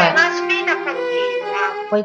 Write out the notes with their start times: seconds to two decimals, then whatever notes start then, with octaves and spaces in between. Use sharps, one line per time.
0.10 F4 G4
0.92 B4
1.44 G#4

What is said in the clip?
Sì, è una sfida continua. Poi